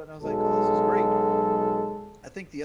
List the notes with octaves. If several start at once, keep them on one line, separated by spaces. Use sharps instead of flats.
B1 F#3 G#3 A4